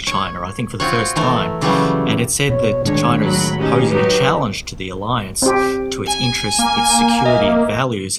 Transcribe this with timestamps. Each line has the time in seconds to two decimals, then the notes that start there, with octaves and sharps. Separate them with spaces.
0.07 C#5
0.80 C4 F4 F#4 C#5
1.16 E3 A3 A#4 C#5
1.61 C#3 E3 F#3 G3 A3 C#4
2.50 B2 C#5
2.84 A2 D#3 G#3 D4 C#5
3.19 F#3 B5
3.59 C#4 D#4 G4
3.90 F#3 D#4 G4 B4
5.42 C4 G4
6.07 G#5
6.58 A#3
7.23 A#4 D#5 E5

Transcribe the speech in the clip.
China, I think for the first time. And it said that China is posing a challenge to the alliance, to its interests, its security and values.